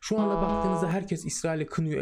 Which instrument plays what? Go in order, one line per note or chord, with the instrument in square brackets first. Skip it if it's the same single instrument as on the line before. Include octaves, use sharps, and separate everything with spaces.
[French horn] E3 [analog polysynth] G#3
[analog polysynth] G#3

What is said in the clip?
Şu anda baktığınızda herkes İsrail'i kınıyor.